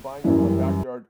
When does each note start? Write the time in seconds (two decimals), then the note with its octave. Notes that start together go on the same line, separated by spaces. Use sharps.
0.24 F#2 E3 G3 E4